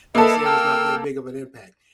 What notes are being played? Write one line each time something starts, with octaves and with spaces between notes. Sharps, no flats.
A#3 A4 B4 D#5 E5
G5 E6 F6